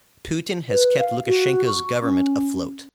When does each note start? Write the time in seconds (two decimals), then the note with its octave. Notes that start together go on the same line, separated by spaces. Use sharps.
0.69 B4
0.99 F5
1.27 F#4
1.67 C#6
2.03 C#4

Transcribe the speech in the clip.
Putin has kept Lukashenko's government afloat.